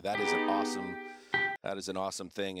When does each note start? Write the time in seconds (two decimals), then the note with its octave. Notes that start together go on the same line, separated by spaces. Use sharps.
0.15 B3 D#4 G4 G#4
1.34 G4